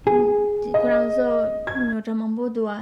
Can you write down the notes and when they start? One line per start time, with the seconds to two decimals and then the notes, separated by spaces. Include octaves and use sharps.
0.07 G#4
0.74 D#5
1.67 G#6